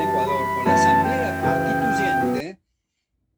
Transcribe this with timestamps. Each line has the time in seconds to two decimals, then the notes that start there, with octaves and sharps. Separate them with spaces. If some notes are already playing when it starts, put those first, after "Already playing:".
Already playing: F#2 E3 G3 A5
0.27 B5
0.66 F#2 E3 A3 C#4 A5
1.04 G5
1.43 D2 C#3 E3 G5
1.81 G5
2.21 B2 F#3 B3